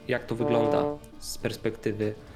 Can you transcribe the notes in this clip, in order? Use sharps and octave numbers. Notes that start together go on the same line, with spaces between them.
D3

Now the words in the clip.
jak to wygląda z perspektywy